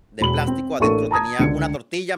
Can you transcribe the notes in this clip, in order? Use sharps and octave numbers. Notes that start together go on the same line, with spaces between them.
E1 B5 F#7
C4
A1 A#3 D4 A4 C#6 D#7
A5 A#5 D#6 G#6
C#2 D3 C#7